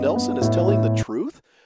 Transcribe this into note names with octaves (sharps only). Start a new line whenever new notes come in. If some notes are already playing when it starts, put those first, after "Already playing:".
Already playing: G2 B3 D#5
B3
A2
A2